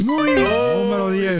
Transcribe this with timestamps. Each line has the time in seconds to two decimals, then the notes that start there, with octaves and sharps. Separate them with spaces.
0.09 B5
0.18 D5
0.27 C5
0.37 G4
0.46 D#5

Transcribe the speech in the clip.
Muy Número 10.